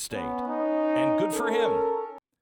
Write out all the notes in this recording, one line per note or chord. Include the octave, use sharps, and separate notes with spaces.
B3 C#4
D#4
C#4 A4 A#4